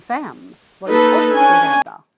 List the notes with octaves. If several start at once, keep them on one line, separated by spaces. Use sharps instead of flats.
A#3 D#4 A4 B4
C#4 D4 G#5